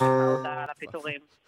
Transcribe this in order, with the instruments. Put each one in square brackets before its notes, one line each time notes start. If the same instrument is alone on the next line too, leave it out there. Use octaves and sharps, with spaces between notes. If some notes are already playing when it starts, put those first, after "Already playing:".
Already playing: [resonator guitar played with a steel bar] C3